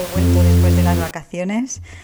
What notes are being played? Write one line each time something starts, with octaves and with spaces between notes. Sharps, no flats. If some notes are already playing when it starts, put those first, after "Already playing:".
F2